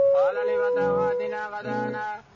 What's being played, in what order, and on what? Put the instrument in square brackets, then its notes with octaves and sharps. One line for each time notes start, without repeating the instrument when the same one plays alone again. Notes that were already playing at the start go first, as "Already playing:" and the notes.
Already playing: [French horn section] C#5
B4
E2 C#3 F#3 C#4
B2 A3 C#4 B4